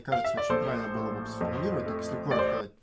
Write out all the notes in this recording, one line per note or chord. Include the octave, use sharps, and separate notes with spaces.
F5
E5
D5
A#1 A4 C5
A2
F2
A3
A1 D5
C5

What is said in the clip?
кажется, очень правильно было бы сформулировать, так если коротко дать